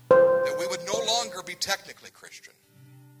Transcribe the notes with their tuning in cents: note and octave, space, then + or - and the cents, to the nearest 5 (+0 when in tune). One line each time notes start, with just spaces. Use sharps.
C5 -10
C5 +40